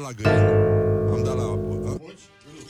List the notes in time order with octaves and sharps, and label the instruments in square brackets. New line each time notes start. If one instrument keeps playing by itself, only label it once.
[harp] G#1 G2 A4 E5 F5 E7